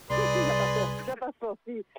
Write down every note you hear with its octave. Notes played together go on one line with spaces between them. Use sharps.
C2 G#4 B4 D5 C6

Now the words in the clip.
Sí, sí, ya pasó, ya pasó, sí.